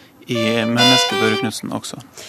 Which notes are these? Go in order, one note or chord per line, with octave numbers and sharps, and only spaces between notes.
D5
B4 F5
G4 G5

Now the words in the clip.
i mennesket Børre Knutsen også.